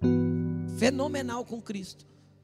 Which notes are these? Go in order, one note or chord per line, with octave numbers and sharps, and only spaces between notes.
G2 E3 B3 F#4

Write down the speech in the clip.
fenomenal com Cristo,